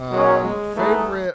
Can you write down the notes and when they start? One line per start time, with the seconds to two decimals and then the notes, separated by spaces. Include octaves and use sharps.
0.11 D#3 F#3 G#3 C#4
0.44 G#3
0.76 E3 A3 B3 D#4 G#4 B4